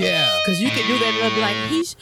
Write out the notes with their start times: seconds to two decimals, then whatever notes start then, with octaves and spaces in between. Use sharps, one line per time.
0.03 D#5
0.66 A2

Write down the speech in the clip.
Yeah. Cause you can do that and it'll be like, he's